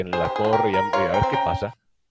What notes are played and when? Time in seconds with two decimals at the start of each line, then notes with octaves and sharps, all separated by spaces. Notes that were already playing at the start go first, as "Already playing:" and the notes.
0.13 G#4 C5
0.25 G4
0.36 G#4
0.45 F4
0.53 G4 A#4
0.74 A#4
0.93 F4 A#4 C#5
1.14 G5 A#5
1.23 C4
1.33 C#4 G5 A#5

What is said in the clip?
en la torre, y a, ver qué pasa,